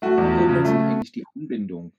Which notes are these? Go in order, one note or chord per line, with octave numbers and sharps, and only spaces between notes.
A3 F#4
E2
F3
C#3
A3